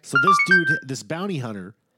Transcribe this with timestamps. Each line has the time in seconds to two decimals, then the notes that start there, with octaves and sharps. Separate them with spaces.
0.15 F6
0.27 D6
0.39 C#7
0.51 G6